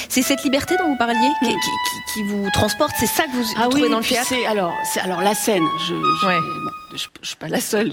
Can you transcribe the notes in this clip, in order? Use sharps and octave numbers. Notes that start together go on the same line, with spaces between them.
E5
F#5
A5
B5
G#5
A5
B5
C#6
B5
A5
G#5
C#6
D#6